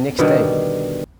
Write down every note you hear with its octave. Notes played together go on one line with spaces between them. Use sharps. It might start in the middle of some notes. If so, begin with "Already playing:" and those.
B2 D3 D#3 G3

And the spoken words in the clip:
next day.